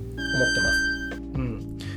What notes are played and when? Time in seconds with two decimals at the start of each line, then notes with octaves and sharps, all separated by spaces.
0.20 G6